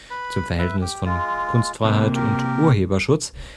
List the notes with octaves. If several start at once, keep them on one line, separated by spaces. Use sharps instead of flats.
B4 B5
B4 E5
G4
G#3 F4
C3 A#3 A4 B4
G4 A#4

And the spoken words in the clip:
Zum Verhältnis von Kunstfreiheit und Urheberschutz